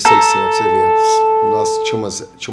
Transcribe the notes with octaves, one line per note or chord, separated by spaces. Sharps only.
A4 A#5